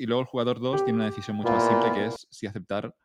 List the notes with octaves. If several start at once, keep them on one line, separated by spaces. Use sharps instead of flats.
G4
A#2 B3 E4 F4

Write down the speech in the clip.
Y luego el jugador 2 tiene una decisión mucho más simple que es si aceptar